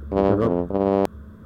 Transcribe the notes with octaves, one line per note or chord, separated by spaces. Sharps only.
G2
F2
G2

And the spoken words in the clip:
من سفر.